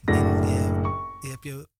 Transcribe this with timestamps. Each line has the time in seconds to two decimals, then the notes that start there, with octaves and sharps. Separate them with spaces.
0.08 F#1 A2 D4 F#4 A#6
0.85 C#6